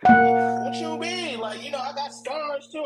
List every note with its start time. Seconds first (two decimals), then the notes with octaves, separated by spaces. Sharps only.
0.05 A#3 F#5